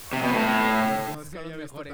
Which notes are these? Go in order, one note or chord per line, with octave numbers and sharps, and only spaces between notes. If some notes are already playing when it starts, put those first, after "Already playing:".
C3
B2
A2